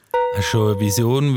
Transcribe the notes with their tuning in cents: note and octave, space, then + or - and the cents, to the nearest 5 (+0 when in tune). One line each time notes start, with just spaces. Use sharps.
B4 +0 A#5 +0